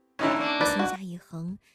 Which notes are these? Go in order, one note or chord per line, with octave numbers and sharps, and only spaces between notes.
A2 D3 F#3 C#4 D#4 E4
A#3 D4
B4 D5
F#4